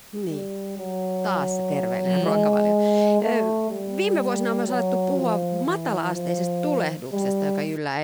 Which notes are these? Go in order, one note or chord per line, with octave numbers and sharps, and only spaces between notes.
G3
F#3
G#3
A3
G3
F#3
F3
E3
F3
G3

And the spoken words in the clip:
Niin taas se terveellinen mm. ruokavalio. Viime vuosina on myös alettu puhua matala-asteisesta tulehduksesta, joka jyllää